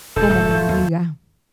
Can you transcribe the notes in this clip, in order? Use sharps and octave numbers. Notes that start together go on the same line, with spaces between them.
D#1 A2 A4 G6
D1 G#2 A3
F#3 A3 F4
D#2